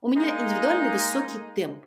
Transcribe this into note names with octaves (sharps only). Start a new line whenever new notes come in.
G#3 A#3 D#4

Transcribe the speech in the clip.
У меня индивидуальный высокий темп.